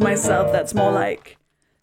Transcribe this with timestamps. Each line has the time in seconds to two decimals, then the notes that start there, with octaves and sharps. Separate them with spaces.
0.01 D3 A#3
0.22 D2 G2 D#3 D5 F5
0.76 B2 E3 E4 B4 F#5 G5